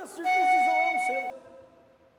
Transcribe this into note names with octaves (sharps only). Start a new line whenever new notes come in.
F#5